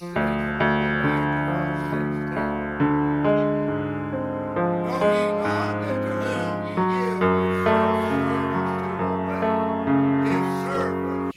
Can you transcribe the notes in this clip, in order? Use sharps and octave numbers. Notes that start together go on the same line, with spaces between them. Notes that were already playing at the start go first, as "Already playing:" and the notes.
Already playing: F3
D2
D2
D3
F3
D2
D2
D3
G#3
G#2
C4
F3
G#3
G#2
C4
F3
F#3
F#2
A3
C#3
F#3
F#2
A3
C#3
F#3
F#2